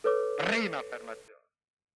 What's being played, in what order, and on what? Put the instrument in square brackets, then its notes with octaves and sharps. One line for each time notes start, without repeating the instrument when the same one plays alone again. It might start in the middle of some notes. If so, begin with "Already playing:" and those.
[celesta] A4 B4 C#5 D6